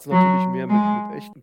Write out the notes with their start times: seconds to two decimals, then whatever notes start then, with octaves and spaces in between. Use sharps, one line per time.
0.11 F#3
0.69 G#3